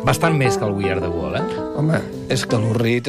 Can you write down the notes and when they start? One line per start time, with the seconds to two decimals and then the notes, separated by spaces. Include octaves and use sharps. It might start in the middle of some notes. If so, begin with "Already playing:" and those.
Already playing: A3 B4
0.10 D#3
0.22 A4
0.28 F#2 G4
0.45 G3 G4
0.57 F#4
0.65 E3
0.84 C4 G4
1.02 E4
1.20 F#3
1.39 B3 A4
1.58 D#4
1.75 B3
1.95 G3
2.13 C3
2.32 G3
2.49 C4 C5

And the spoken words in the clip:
bastant més que el We Are The Wall, eh? Home, és que l'orrit